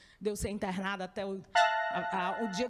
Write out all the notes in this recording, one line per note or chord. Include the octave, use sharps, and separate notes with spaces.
E5 F5 A5 F#6 A#6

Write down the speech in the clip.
eu ser internada até o, a, a, o dia